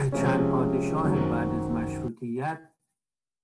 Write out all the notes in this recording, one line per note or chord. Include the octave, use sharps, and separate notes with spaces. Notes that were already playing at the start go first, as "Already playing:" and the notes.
C3 F3 G#3 C#4
F#2 D#3 F#3 C4 F#4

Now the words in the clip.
چند پادشاه بعد از مشروطیت